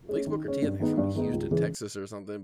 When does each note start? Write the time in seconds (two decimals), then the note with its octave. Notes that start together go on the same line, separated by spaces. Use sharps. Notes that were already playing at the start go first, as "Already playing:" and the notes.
0.09 G#3 C#4
0.27 D#3
0.44 G#3 C#4
0.62 G2
0.80 D#3 G#3 B3 D#4
0.98 G2
1.15 D#3 G#3 B3 D#4
1.33 C#2
1.51 C#3 E3 G#3